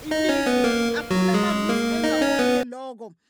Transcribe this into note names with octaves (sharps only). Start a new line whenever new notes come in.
D#4 D#5
C#4 C#5
B3 B4
A#3 A#4
F#3 F#4
G#3 G#4
A#3 A#4
D#4 D#5
C#4 C#5
B3 B4